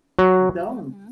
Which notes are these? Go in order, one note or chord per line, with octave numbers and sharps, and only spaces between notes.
F#3